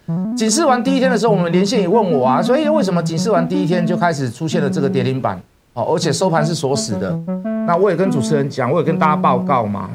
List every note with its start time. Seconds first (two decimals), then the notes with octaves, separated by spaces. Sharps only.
0.08 E3
0.17 F#3
0.25 A3
0.32 B3
0.51 A3
0.69 A3
0.86 F#3
1.03 F#3
1.28 E3
1.46 E3
1.52 F#3
1.75 F#3
1.93 A3
2.10 B3
2.25 A3
2.29 B3
2.41 A3
2.46 B3
2.64 A3
2.74 A3
2.82 F#3
3.00 E3
3.17 F#3
3.36 B3
3.54 D4
3.72 A3
4.52 A3
4.60 F#3
6.02 E3
6.21 F#3
6.38 A3
6.74 A3
6.91 F#3
7.09 E3
7.27 F#3
7.44 A3
8.05 B3
8.16 A3
8.87 F#3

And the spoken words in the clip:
警示完第一天的时候，我们连线也问我啊，所以为什么警示完第一天就开始出现了这个跌停板？好，而且收盘是锁死的。那我也跟主持人讲，我也跟大家报告嘛。